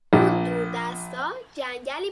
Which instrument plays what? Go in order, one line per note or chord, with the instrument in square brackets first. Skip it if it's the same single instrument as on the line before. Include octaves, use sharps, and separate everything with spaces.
[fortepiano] A#1 A#2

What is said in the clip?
اون دور دستا جنگلی